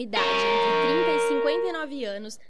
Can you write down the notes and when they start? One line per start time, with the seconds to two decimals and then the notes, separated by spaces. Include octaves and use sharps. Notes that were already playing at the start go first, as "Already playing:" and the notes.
0.17 A#4 C#5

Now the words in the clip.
idade entre 30 e 59 anos